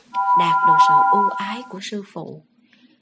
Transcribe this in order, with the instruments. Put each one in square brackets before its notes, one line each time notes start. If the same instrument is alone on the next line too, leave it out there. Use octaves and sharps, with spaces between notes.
[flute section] G5 B5 F6